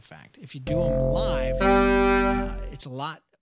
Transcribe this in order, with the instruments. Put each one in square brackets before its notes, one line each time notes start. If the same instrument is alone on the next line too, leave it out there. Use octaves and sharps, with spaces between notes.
[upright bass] F1 [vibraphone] C5 E5
[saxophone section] G3 [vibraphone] B3